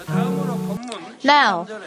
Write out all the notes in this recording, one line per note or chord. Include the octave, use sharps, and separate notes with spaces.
D#3
F#3
A3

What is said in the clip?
Now,